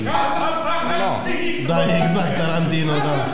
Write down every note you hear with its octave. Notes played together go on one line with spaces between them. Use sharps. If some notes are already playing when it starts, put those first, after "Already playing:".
Already playing: E3
G#5
E3
B3
B3
B3
C#5
E5
F#5